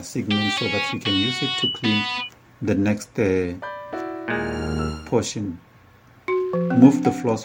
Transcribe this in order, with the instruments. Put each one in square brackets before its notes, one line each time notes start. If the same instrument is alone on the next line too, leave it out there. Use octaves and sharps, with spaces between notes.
[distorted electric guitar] G4
C#4
F#4
B3
[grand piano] D5 B5 G6
E4 F#4 D5
[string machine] D#2 F6 [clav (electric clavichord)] A#2 G#3
[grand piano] E6
[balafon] F#4
F3
C4
D4
F#5